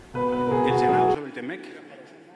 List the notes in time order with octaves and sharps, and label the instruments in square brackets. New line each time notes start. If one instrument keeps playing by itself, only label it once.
[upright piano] B2 B4
B3 B4
A#4
B2 G#4
B2 F#4
F#4
F#3 G#4